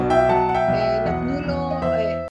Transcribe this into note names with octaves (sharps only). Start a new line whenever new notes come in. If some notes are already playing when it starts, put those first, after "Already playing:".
Already playing: B1 B2
E5 G5
F#3 F#5 A5
F#5
E5 G5
B1
E5 G5
E2 D#5 F#5
E2
D#5
E2 C5 E5